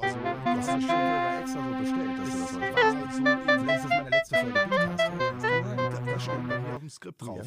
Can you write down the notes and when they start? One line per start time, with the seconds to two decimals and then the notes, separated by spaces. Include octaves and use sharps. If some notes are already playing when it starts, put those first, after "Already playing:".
0.02 B2 G4
0.24 C3 F4
0.46 B3 F4
0.67 C4 F4
0.89 C4 F4
2.62 G4
2.77 B4
2.82 A4
3.26 D5
3.48 D5
3.68 E5
3.91 F5
4.12 E5
4.33 B3 E5
4.55 G3 D5
4.71 C5
4.77 F3 D5
4.99 F3 E5
5.20 B2 C5
5.43 A4
5.49 B4
5.77 C5
6.07 B4
6.28 C5
6.50 D5